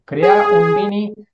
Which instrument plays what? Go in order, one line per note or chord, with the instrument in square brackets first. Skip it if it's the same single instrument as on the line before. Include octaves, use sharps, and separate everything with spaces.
[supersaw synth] G#4